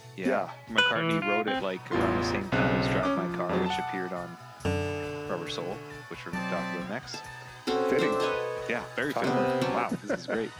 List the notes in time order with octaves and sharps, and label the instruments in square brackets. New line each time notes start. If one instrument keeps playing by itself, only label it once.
[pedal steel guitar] B4
E3
F4
C4
[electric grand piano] A1 E2 F4 C6
B1 C#3 C4 F#6
C#4 D6 D#6
F3
F2 F#3
F#5 A5
[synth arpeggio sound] F#2 [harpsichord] D3
[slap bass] F#3 [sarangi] C4 [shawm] D5 [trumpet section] D#5 A5
[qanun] A5
C4 C#4 F#4 A4
C4 D4 E5
B4 C#5 D#5 A5
C3 B3
F#3 C#4 G4 A5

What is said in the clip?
Yeah. McCartney wrote it like around the same time as Drive My Car, which appeared on Rubber Soul, which we're going to talk about next. Fitting. Yeah, very Timely. fitting. Wow, this is great.